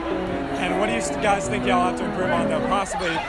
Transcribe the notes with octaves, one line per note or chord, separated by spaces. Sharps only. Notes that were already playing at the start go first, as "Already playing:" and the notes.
Already playing: E4
F#3
C#3
C#3
E4 F#4
E2
C#3
E2
B2
B3
B3 E4
G#3
B2 C#4
G#3 C#4
B3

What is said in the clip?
And what do you guys think y'all have to improve on, though? Possibly